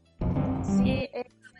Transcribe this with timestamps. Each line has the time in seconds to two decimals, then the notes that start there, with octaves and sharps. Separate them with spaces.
0.21 B1 F2 B2 F3
0.34 D#1 G2 D3 C4
0.49 F#1
0.68 G3
0.82 G1 C#2 A2